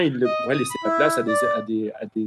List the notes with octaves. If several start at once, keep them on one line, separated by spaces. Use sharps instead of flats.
D#5
D#6
B5
E4
D5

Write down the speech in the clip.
il pourrait laisser la place à des,